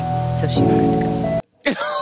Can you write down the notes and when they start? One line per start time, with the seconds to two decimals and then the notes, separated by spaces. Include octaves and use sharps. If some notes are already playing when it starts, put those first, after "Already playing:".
Already playing: E1 E2 B2 F#5
0.55 A1 A2 F#3 A3 C#4
1.24 E5